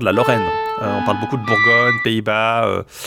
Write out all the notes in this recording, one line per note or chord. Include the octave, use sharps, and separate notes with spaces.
A4
B3 G#5
D6 B6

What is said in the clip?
de la Lorraine. Euh, on parle beaucoup de Bourgogne, Pays-Bas, euh,